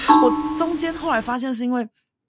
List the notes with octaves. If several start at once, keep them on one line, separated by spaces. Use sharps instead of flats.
D4 D#4 F#4 B5 C#6 E6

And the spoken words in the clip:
我中间后来发现是因为